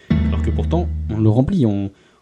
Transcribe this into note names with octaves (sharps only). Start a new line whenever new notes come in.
D#2 D#3 A3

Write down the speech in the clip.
Alors que pourtant on le remplit, on,